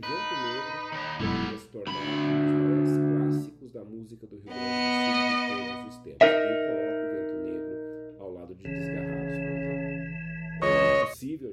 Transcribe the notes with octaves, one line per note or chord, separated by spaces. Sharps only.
D#4 B4
D#2 B5
F1 F#2 B2 G3 G#3 B3 E4 A4
D2 B5
B3 D#5
D#4 A#4 D#5 E5
A1 C#3 E3
C#2 C#5 D#5